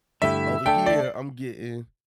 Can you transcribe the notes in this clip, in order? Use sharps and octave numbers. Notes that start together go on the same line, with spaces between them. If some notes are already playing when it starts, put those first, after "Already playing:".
G2 D3 A3 E4 G4 E5
D3 A3 D4 A4 G5
D5